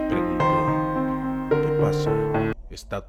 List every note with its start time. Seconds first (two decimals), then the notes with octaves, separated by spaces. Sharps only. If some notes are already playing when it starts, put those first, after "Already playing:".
Already playing: C4 D#4
0.12 F3
0.40 D#3 C5
0.68 D#3
0.96 C4
1.23 C4
1.51 D3 A#4
1.79 D3
2.06 A2 A4
2.34 A2